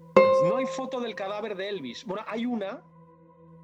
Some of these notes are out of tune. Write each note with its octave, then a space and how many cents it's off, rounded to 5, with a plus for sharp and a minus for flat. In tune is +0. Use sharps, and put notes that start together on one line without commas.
C5 +20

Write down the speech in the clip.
No hay foto del cadáver de Elvis. Bueno, hay una,